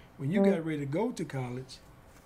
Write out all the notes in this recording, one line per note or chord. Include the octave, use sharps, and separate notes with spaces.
G3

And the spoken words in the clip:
when you got ready to go to college,